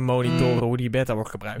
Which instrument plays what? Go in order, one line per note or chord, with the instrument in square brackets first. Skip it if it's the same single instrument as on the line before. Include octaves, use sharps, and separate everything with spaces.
[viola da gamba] B2 E3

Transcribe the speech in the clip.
monitoren hoe die beta wordt gebruikt.